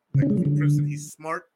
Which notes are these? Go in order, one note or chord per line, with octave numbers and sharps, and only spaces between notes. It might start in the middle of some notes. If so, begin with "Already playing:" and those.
C#3
C#4
G#3
F3
D3